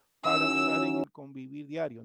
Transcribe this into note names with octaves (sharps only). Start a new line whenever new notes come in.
D#3 F#3 C#4 E4 E6